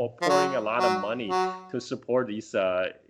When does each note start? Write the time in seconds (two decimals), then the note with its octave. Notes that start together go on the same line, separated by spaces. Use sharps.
0.22 F3
0.29 F#3
0.78 F#3
1.29 F#3